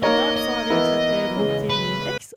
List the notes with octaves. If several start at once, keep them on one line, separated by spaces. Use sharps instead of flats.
A#3 D#4 A#4 C#5 D#5
D#5
E3 B3 E4 A#4
C#3 E3 G#3 C#4
B4